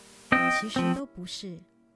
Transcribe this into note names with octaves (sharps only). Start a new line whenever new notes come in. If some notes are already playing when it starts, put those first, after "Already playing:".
F3 C4 D#5 G5
F3 C4